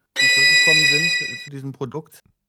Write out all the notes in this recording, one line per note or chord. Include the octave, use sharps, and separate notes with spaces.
B6 D#7